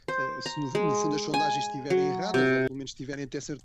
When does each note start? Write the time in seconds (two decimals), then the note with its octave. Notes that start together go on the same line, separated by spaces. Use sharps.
0.08 C5
0.46 A#5
0.75 G#3
1.34 G#5
1.90 F#3
2.34 C3